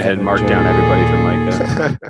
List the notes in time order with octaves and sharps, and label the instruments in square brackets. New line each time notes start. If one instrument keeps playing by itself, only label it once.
[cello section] D#2 A#2 G#4 A4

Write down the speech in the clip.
ahead and a marked down everybody for Micah.